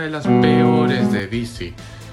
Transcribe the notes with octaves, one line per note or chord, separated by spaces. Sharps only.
B2 G3
G#3